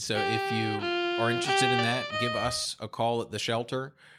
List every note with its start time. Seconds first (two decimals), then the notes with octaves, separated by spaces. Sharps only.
0.15 G4
0.81 F4
1.46 G4
1.79 D5
2.12 D#5